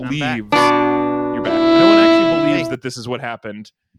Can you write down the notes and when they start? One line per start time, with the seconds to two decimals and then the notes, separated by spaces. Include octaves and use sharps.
0.52 B2 D4
1.50 E4